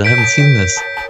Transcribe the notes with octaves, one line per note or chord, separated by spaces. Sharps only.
G6 B6 D7